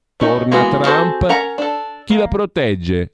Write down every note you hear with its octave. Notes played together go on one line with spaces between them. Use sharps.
A3 C#4 D#4
E3 G#3 A#3 B3 F#4
C4 F#4 G#4 A4 C5
C#4 A#4 F#5 A#5
D4 A4
A#3